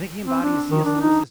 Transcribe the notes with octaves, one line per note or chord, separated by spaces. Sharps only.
C4
D4
D#3
D4
D#4